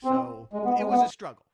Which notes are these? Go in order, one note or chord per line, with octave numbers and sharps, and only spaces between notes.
C4
G#3
B3
G#3
B3